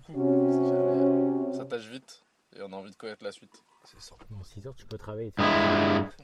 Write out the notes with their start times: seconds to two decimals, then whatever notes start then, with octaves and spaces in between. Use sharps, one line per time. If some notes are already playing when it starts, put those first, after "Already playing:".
0.16 C3 C#4 F#4
5.39 G2 G#3 E4